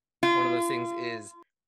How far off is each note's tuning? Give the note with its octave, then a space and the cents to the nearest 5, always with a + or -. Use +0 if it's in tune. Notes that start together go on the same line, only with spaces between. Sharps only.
F4 -35